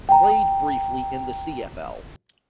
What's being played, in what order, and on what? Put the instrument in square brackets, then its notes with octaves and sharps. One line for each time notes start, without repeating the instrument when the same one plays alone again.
[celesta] G5 A#5